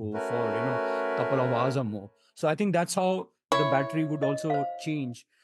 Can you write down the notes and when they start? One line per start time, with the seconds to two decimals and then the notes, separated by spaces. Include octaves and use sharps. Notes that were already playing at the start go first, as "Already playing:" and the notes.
0.14 A3 C#4 F#4 A#4 B4
3.52 E4 C#5
4.23 D#5
4.50 C5 F5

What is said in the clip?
uh, for, you know, couple of hours or more. So I think that's how the battery would also change